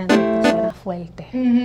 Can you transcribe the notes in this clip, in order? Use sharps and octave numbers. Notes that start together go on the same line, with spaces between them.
A3 B3 D4 E4 G4 C5
B3 D4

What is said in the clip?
esto suena fuerte,